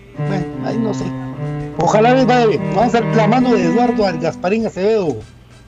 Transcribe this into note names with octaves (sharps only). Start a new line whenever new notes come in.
D3
C3
D3
D#3
D#3 G3
D#3 G3
G3 B3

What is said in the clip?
Bueno, ahí no sé. Ojalá les vaya bien. Vamos a ver la mano de Eduardo al Gasparín Acevedo.